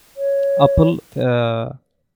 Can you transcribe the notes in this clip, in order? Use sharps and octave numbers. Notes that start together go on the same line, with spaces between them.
C#5